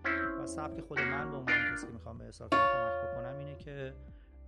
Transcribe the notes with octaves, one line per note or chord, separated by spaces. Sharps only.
C4 C#4 E4
A#3 C#4 F#4
D4 F4 A#4 D5 F5 G5
F4 C#5